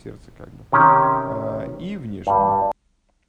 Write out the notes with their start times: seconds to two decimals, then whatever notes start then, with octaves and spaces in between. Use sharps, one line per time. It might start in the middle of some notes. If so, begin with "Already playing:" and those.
0.72 C3 D#3 C#4 G4
2.27 G2 G3